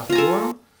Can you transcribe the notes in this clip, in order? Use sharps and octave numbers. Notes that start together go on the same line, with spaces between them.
F4 A4 G#5 A#5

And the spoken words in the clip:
actúa